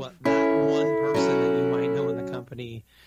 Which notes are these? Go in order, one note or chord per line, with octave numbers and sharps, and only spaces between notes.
C#4 E4 A4
F#3 C#4 F#4